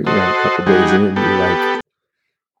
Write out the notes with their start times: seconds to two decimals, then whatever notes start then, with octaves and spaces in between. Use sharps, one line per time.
0.07 F#4 A4 C5 D#5
0.67 G3 D#4 F#4 G#4
1.16 B3 G4 A4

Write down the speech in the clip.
you know, a couple days in, you're like,